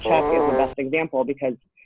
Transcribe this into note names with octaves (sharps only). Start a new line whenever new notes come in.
A2
C3
D3
E3
D3
C3